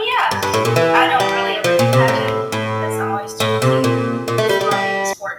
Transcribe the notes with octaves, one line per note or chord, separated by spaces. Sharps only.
G2
G2
A2
A#2
E3
G3
F3
A#2
C3
A2
A2
A2
C3
A#2
A#2
A3
G3
G3
G3